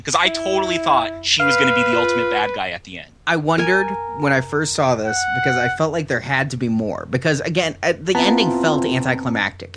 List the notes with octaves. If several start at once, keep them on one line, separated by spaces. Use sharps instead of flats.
E4
B4 F5
F4
A#4 G#5
F#5
B3 C4 E4 F4 A5 A#5